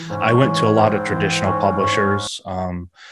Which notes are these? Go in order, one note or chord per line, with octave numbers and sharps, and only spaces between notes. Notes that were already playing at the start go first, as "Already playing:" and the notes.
Already playing: E3
G#2 C#4
E3
G#2 C4
E3
G#2 C#4
G#2 C#4